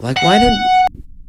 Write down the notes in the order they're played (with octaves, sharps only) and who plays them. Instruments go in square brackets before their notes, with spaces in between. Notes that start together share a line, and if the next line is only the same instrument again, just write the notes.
[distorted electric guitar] F#5